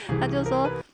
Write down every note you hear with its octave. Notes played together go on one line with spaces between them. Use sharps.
C2 C3 E3 G#4
A#4
B4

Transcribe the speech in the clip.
他就说，